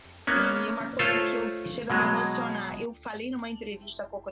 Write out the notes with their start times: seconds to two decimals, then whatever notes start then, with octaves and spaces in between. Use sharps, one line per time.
0.27 A#3 B3 C#4
0.99 A3 F4 A4 C5 C#5
1.90 B2 F#3 G#3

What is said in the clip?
E uma coisa que eu chega a me emocionar, eu falei numa entrevista há pouco